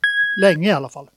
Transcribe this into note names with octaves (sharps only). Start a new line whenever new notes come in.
G#6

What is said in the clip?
Länge i alla fall.